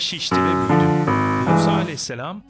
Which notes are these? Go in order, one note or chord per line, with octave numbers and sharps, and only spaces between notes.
F#2
D3 F3
G#1
G2 E3 G#3